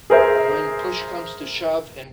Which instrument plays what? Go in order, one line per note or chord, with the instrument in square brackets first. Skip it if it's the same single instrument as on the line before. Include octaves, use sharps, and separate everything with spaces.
[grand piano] G#4 A#4 C5 E5